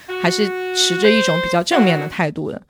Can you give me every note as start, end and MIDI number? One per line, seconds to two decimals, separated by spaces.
0.09 1.01 66
1.04 1.53 72
1.72 2.05 51
1.72 2.05 52
1.72 2.05 54
1.72 2.05 66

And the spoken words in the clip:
还是持着一种比较正面的态度的。